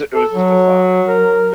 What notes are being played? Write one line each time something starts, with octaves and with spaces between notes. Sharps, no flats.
A4
F#3
A#4